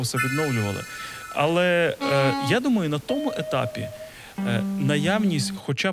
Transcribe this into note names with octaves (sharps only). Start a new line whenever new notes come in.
E6 F#6 A6 C7 D#7
C#4
D#5
G3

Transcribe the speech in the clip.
все відновлювали. Але я думаю, на тому етапі е, наявність хоча